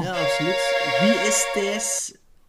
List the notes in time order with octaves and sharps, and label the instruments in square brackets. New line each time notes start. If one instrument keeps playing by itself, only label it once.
[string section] A#4 C#5 F5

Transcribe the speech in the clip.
Ja, absoluut. Wie is Thijs?